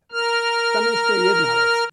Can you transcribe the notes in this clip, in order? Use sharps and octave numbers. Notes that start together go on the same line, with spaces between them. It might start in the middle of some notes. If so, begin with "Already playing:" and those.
A#4 F6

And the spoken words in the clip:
tam je ešte jedna vec.